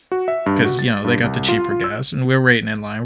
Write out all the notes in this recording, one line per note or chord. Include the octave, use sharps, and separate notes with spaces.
F#4
E5
G2
F#4
A6
G2
C2
F4
F4
E6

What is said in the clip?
because you know they got the cheaper gas, and we're waiting in line.